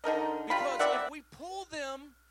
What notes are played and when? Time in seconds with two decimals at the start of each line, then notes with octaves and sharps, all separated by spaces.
0.04 D3 D#4 A#4 D#5
0.50 G3 F4 B5
0.79 C4 D5 E5 F#5